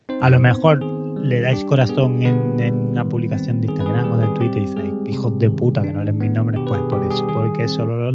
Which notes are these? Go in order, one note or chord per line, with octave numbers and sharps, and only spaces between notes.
C4 D#4 C5
B3
D#3 G#4
G3
D4 G4
B3 G#4
D3 B3 B4
G3
D#3
C4
D#3 G#4
B4
G#4
G3 G4
G#4
C4 G4
G#3 G#4
C3
D#3
D4
B3
B2 G4
B4
G#4
G3 G4
G#4
D#3 G#4
C4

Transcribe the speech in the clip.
A lo mejor le dais corazón en, una publicación de Instagram o de Twitter y dices, hijos de puta que no leen mis nombres, pues por eso, porque solo los